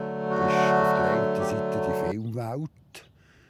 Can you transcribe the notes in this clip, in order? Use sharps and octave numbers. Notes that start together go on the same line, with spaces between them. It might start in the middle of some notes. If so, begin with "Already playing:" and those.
Already playing: D3 F#3 A3
F#4
G4